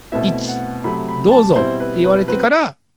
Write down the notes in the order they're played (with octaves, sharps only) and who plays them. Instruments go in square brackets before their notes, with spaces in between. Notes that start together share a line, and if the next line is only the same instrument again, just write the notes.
[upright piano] B2 A3 C4 E4 E5
F#5
C3 F#3 A3 B5
B5
A5
B2 G3 C4 E4 C5
B4
B4
F#3 C4 B4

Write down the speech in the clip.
1、どうぞって言われてから